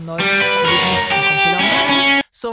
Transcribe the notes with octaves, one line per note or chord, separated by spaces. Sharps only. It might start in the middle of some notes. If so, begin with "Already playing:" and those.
G3
B4
A#4 C#5
G4
C#4 E4
C#4